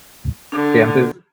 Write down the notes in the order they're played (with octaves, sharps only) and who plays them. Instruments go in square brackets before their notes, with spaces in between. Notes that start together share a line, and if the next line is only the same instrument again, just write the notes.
[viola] D3 [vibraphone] D4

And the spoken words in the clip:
Que antes